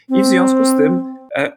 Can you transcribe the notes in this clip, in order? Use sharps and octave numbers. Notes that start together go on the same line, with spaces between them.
C4